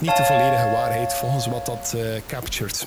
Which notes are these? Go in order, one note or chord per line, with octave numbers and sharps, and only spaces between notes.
C#5 F5 A5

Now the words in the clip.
niet de volledige waarheid volgens wat dat eh, Captured